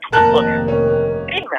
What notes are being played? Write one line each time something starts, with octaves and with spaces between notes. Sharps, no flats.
F1 D#3 A#3 A#4 A5 F#6
C#4